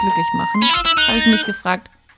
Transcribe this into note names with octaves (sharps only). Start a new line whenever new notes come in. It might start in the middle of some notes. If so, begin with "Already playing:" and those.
Already playing: A#5
C6
C#4 B5
E4
F4 E6
E4 E6
D#4 F#6
A6
A#6
F#6
G6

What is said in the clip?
glücklich machen, habe ich mich gefragt,